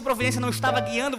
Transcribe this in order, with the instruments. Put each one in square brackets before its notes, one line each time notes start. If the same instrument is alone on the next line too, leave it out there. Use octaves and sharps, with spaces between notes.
[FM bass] A2
[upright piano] D5 F#5